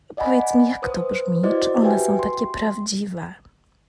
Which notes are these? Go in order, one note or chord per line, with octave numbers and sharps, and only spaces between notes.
D5 D#5 F#5 G#5 B5
B4 C5 D#6
E4 F#4 C5 D5 D#5
F#4 G4 B4 E5 G5 G#5
C6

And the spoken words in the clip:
Powiedz mi, jak to brzmi? Czy one są takie prawdziwe?